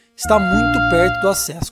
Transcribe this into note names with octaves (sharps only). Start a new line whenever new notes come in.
D#2 F5
A#1 D4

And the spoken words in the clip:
está muito perto do acesso.